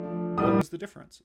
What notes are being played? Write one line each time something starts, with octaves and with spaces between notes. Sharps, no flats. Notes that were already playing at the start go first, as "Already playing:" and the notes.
Already playing: F3 A3 D4
A2 G3 A#3 D4 D#6